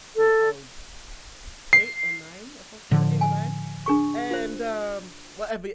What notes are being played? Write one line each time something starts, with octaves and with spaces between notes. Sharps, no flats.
A4
C7
A2 D3 F3
G#5
D4 G#4 C#6
F4 C5